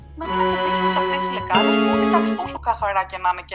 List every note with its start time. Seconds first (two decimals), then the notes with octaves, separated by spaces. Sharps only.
0.25 F#3 B5
1.55 A3 C#4 G#4 F5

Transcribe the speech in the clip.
να μην ακουμπήσουμε σε αυτές τις λεκάνες που εντάξει, όσο καθαρά και να είναι και